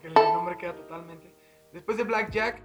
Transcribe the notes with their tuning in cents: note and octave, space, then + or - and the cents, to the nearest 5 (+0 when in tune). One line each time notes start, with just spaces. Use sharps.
E4 +0 A4 -5